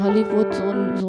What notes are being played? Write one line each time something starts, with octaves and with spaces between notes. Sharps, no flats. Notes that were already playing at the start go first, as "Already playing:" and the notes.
Already playing: G3
A4
G3
E4
B3